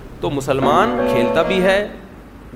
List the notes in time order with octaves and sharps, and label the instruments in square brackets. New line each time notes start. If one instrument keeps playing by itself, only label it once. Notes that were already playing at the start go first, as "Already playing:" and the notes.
[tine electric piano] C3
[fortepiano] B2 A#3 [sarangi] D4 [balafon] F#4
[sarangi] A3 [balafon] B3 [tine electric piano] B4 C#5
[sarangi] A#3 [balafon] D#5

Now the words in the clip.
تو مسلمان کھیلتا بھی ہے